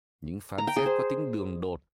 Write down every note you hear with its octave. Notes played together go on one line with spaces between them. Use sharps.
A#5
G5
G#4
C5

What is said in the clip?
những phán xét có tính đường đột